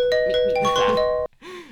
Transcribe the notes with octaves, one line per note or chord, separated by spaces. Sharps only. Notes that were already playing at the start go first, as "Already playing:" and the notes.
Already playing: B4
D#5
B4
G5
C#6
B4 C6
D#5